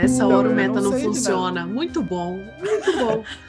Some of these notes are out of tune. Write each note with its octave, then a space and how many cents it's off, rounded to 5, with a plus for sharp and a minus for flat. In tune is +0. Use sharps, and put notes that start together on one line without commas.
C4 -45